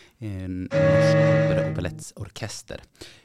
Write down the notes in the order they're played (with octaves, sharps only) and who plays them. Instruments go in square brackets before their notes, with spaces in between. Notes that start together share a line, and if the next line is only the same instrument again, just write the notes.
[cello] A2 D#3 [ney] C#5